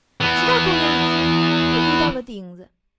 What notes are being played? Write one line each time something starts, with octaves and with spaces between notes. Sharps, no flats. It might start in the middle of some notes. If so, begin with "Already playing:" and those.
E3 B3